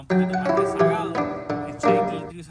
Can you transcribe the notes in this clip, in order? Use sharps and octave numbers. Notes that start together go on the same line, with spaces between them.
F#3 G5
F#5
C#4 E4
G4
E3 G4
B3 D4
D3
G3 A#3 D4